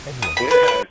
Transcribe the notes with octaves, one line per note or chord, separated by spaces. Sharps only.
D#6
B5
B4
B4